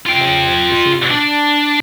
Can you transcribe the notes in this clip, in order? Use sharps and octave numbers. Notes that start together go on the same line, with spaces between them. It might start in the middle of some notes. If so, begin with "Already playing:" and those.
F4 G5
D4